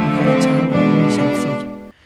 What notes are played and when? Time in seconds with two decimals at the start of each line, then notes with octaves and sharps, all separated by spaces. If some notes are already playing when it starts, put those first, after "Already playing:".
Already playing: D3 F3 A3
0.25 C4
0.71 B2 G#3 D4
1.16 D4